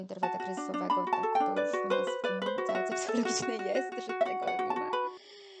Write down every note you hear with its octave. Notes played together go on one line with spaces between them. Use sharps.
F#4 A5
F#4
D4
D4
D4 B5
F#4
A5
A4
G5
D4
B4 D5
F#4
B4 C5
B4
B4 D5
B4 C5
F#4
E5
F#4
F#4
A4
F#4
F#4
F#4
F#4
F#4
F#4
E5
F#4 F#5
B4
F#5
F#4
A5
F#4
B4 B5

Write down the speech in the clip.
interwenta kryzysowego, tak to już u nas w tym działce psychologicznej jest, że tego nie ma.